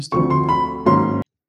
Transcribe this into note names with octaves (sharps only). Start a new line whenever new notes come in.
D2 D3 F3 A3 C4 C#6
C6
B5
G#2 D#3 F#3 A#3 C#4 C6